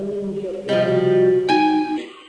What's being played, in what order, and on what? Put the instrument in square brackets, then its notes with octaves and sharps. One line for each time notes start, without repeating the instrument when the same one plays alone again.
[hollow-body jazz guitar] F3 G3 [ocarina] D#5
[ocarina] F#4
[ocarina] D#4 [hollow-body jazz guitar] G5 G#5